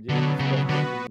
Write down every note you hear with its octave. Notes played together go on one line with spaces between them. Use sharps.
B2 D3 F#3 B3
C#3
D3 B3 F#4 B4